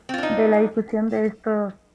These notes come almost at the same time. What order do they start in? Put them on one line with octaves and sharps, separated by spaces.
C4 F4 D4 D#4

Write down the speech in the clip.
la difusión de estos